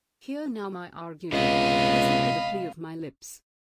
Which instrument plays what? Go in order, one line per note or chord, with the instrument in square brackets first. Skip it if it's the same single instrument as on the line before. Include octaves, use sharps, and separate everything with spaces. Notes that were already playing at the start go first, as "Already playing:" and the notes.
[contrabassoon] C#2 [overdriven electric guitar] C3 B3 [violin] D#5 [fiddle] F5 B5